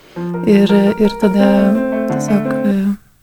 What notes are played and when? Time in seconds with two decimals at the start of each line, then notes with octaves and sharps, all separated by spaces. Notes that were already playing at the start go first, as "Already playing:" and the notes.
0.16 F3
0.34 A#4
0.51 F3
0.69 A#4
0.87 A#4
1.05 A#4
1.22 A#4
1.40 C4
1.57 A3
1.75 C4
1.92 A3
2.10 D3
2.28 A3
2.45 C4